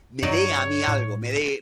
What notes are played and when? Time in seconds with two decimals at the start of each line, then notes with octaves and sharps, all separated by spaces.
0.23 G2 F#3 D#4 C#5 D5
0.88 A2